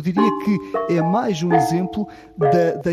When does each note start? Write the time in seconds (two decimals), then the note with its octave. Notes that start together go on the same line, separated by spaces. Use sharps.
0.17 D4 D#4 G4 C6
0.74 A#4 E5 C#6
0.98 D#5 G#5
1.51 D#4 E4 A4 F5 F#5
2.41 G#4 D5 D#5 F5